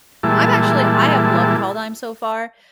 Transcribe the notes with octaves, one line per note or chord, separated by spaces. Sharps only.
A#2 E3 G3 G#3 E4 A5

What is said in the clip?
I've actually I have loved Kaldheim so far.